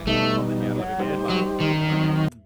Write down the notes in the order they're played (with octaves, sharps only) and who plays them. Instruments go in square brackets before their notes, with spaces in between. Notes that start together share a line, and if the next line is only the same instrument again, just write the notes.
[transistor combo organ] B2 G3 D#4 [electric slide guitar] A3
[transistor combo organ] G3 D#4 G4 C5
[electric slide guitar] F#3
D#3
[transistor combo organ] F#3 C4 D#4